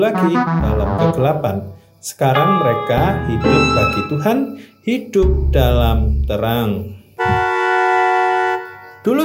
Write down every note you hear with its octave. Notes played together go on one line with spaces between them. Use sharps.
F#3
B3
E3
C#2
G2
E3
G#4 D6
D#2 B2 E3
G3 A3 C4 E6
D#1 C#2
F#4 A#4 F#5 A5 B5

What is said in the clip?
lagi dalam kegelapan. Sekarang mereka hidup bagi Tuhan, hidup dalam terang. Dulu